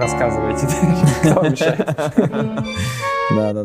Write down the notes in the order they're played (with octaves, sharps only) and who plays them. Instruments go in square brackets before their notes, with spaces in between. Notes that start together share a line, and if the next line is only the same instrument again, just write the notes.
[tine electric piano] D2 F4 C7 [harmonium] C#4 D4 F#4
[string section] A3
C5 D6
[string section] A#4 [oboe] C#5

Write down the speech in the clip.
рассказываете, Да, да,